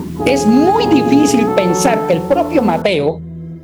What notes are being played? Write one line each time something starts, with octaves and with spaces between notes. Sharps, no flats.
B1 G#4
B1
B1
A#2
B1
B1
F#3 A4
F#3
D3
F#3 A4
D4
B3